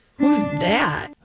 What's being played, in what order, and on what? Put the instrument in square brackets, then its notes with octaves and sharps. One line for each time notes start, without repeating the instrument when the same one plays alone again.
[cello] D4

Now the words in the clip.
Who's that?